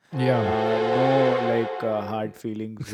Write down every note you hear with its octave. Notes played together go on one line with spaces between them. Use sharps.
F4 F#4 G#4 A4 C5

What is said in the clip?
Yeah. uh, no like uh, hard feelings